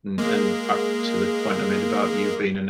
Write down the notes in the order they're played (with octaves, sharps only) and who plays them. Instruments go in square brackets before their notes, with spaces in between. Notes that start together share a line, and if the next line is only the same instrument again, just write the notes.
[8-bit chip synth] G#3 A#3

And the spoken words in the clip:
and, and back to the point I made about you being an